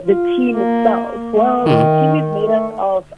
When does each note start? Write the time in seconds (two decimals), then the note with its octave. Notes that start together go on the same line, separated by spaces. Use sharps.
0.03 F4
0.49 A#3
1.34 A3
1.62 D#3
2.42 A3